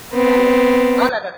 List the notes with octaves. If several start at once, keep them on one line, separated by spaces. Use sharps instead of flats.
B3 C4